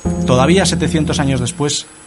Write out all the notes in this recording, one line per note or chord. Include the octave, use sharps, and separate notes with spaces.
A#1 E2 F3 G#3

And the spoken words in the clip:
todavía 700 años después,